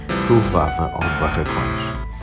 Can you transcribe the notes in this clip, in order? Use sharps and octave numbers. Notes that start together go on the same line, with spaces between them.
C3 E3 F3 G3
B3
F#5
G#1 D2 F6 D#7
A2 C3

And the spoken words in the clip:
que levava aos barracões.